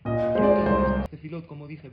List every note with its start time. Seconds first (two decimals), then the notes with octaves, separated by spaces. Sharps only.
0.05 A#2 D#5
0.35 G#3 C5
0.43 D5
0.51 C5
0.66 C2 C5